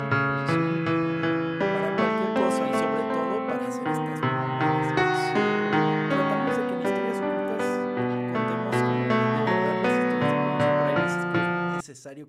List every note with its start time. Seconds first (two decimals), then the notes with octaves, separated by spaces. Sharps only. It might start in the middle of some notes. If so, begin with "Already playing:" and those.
Already playing: C#3 A3
0.11 C#3
0.48 E3
0.86 E3
1.23 E3
1.60 G3
1.98 A3
2.36 C4
2.73 A3
3.10 C4
3.48 B3
3.86 D#3
4.23 C3
4.61 D#3
4.97 F#4
5.35 G#3
5.73 D#3
6.10 C#4
6.47 B3
6.85 G3
7.22 D4
7.59 B3
7.97 B2
8.35 A3
8.72 B2
9.10 A3
9.47 F#3
9.84 B3
10.21 D3
10.60 D3
10.96 F3
11.34 F3